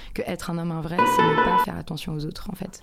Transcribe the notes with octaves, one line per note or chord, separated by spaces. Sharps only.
B4
A4
B4